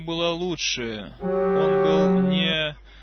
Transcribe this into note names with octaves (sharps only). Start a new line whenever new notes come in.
F#3 G4